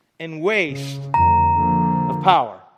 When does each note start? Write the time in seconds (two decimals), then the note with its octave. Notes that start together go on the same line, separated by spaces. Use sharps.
0.69 C#3
1.14 F2 D3 A3 A#5
1.53 D3 F3 A#3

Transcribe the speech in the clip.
and waste of power.